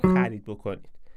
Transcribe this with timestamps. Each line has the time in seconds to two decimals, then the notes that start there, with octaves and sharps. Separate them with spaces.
0.04 F#3